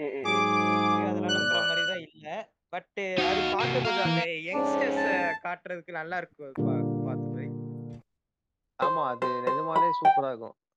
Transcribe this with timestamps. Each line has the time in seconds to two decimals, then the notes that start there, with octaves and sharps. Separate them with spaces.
0.25 G#2 F#3 G#4 D6
1.28 D5 F#6
3.18 D#4 F#4 F5
3.60 C3 A#3
3.85 A#4 F5
4.05 E3
4.53 F2 G#2 C#4 D4
4.97 A5
6.57 A#2 D3 G3 A#3
8.82 C5
9.22 C5
9.47 C5
9.76 B5
10.05 G5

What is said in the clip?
அதெல்லாம் நம்புற ஆமா. மாதிரி தான் இல்ல. பட் அது பார்க்க கொஞ்சம் அந்த யங்ஸ்டர்ஸ் காட்டுறதுக்கு நல்லா இருக்கும். பா- பார்த்த மாதிரி. ஆமா அது நிஜமாலே சூப்பரா இருக்கும்.